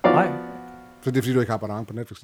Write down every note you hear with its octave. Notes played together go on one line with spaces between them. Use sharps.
F3 B3 F#4 D5 F5